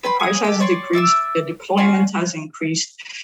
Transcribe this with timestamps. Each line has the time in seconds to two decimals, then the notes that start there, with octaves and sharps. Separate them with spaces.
0.03 B4 G5 B5 C6
0.20 G#5 D#6
0.44 G4 A4
0.60 C#5 D5 C6 C#6
0.93 D5 E5 D6 E6
1.77 C#4 F4 F#4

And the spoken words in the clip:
The price has decreased, the deployment has increased.